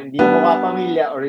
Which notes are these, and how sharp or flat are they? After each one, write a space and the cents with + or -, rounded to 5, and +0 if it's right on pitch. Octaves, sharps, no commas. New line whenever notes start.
G3 -30 B3 +0 D4 +0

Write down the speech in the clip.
Hindi mo ka pamilya or